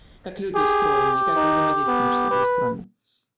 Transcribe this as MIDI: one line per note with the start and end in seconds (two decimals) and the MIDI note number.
0.55 2.43 67
0.55 1.12 68
1.36 1.71 63
1.88 2.27 59
2.31 2.71 71